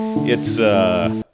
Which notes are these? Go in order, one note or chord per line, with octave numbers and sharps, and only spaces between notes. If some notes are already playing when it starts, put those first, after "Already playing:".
Already playing: A3
D3
A2
A3
A2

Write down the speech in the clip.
it's uh,